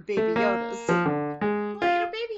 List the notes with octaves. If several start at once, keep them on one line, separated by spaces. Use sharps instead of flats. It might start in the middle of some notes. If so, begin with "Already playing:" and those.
A3
A#3
F3
D3
G#3
F4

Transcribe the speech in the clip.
Baby Yodas. Well, you know, Baby